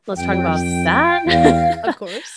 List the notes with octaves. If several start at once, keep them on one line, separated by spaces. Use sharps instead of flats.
F2 G5
E2 F5